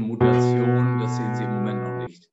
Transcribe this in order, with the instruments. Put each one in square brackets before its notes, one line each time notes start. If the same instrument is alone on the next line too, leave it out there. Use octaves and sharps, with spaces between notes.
[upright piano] B2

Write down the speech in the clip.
Mutation, das sehen Sie im Moment noch nicht.